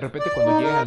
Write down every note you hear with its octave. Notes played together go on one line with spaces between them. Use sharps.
D5
D#4
A#4